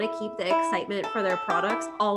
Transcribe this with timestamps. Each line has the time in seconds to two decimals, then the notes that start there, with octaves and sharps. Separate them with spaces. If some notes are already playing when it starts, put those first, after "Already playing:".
Already playing: E4
0.50 E4
1.04 A4
1.30 A4
1.50 G4
1.70 E4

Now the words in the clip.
to keep the excitement for their products all